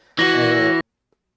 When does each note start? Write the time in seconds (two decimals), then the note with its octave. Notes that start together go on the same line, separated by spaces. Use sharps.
0.19 E3 F#4 A#6